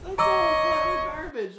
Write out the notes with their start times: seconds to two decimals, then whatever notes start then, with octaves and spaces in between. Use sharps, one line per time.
0.18 C#5 D#5 A#5 D6 E6